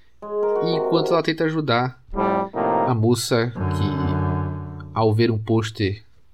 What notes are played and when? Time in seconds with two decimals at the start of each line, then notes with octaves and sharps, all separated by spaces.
0.22 G#3
0.43 A#4
0.55 F#4
0.72 C3
2.15 F2 A2 G3
2.54 A2 C3 F3 A#3 D#4
3.55 F#2 D3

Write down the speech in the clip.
e enquanto ela tenta ajudar a moça que, ao ver um pôster